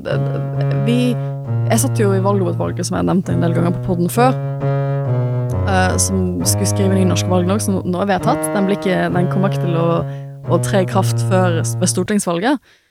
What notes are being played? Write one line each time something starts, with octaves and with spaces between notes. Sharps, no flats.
C#3
C#3
A#2
B2
C#3
C#3
B2
F#2
G#2
D#3
C#3
B2
A#2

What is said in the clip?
det, det, vi Jeg satt jo i valglovutvalget, som jeg nevnte en del ganger på poden før, uh, som skulle skrive en ny norsk valglov, som nå er vedtatt. Den, ikke, den kommer ikke til å, å, tre i kraft før ved stortingsvalget.